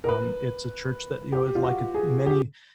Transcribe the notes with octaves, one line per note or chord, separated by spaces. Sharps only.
A#4
B4
G4
F4
F#4
G#4
G4